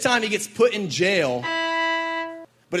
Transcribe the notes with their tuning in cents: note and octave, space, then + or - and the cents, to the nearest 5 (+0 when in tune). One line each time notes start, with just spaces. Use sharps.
E4 +0 B5 +0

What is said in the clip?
time he gets put in jail but